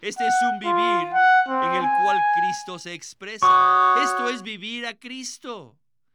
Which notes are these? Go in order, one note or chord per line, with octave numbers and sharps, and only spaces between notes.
F#5
F4
F#5
C4
G#5
F#4 C#5 C#6 D#6